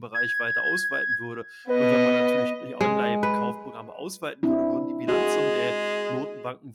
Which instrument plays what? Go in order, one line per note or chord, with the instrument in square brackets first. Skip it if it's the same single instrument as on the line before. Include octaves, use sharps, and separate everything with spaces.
[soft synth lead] G#6
[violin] B3 D#5 [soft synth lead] B4
[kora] G#3
B4
[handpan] C4 D4 E4
[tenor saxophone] G#3 [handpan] F#4 G#4